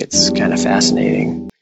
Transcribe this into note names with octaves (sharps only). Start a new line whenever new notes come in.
E2 F#3 G3 D4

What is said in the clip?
it's kind of fascinating